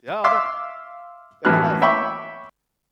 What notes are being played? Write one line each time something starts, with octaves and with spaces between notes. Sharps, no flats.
E5 F5 C6 D6 E6
F#2 A2 E3 F#3 F6 F#6
C#5 E5 G5 B5 C#6 D6